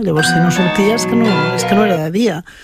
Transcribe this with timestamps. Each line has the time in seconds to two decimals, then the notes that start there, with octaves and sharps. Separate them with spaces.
0.16 E3 F3 B3 F#5 G6
0.55 G#3 D#4 C#5 A5
0.87 B2 F#3
1.24 B4 A5 F6
1.58 F4 A#4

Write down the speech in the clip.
Llavors, si no sortia, és que no, és que no era de dia.